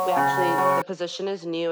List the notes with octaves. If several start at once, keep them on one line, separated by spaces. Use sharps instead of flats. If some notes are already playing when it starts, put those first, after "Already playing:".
Already playing: F#3
C#3
F#3